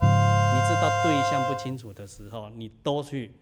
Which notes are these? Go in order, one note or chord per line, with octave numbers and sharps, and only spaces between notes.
G#2 C#3 F3 C5 F5